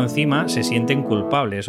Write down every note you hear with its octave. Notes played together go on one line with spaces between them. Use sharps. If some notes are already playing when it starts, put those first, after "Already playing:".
Already playing: F3 A3 D4
E3 G#3 B3
A2 E3 A3